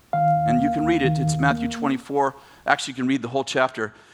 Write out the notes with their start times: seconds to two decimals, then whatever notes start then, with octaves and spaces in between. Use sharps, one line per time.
0.13 D#3 F5
0.37 D#2
0.59 A#3
0.82 D#2
1.05 D#3
1.27 D#2
1.51 A#3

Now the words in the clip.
And you can read it, it's Matthew 24. Actually, you can read the whole chapter.